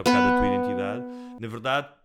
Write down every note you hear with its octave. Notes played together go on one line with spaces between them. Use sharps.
B3 B4 F#5